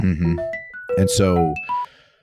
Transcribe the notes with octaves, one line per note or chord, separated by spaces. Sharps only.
F4
E5
B6
F#6
B4
E6
F#5
E7
B5